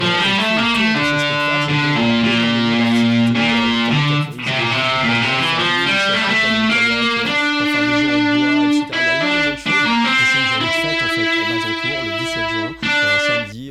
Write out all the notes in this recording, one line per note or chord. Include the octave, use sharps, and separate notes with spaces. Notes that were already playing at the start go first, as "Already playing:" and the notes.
F3
G3
A3
A#3
A3
D3
D3
A#2
A#2
A#2
D3
C3
A#2
C3
A#2
C3
E3
F3
G3
A3
G3
A3
A#3
D4
E4
D4
D4
A#3
C4
E4
D4